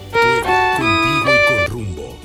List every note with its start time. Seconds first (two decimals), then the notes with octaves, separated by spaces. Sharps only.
0.14 A#4
0.44 F#4 A5
0.80 E4 D#6
1.24 D5